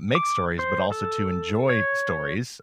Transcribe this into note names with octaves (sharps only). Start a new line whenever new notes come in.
D6
C5
A4
C#5